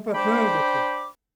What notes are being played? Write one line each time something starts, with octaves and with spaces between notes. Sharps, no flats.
D4 C5 G5 B5 D6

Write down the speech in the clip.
pas peur de toi.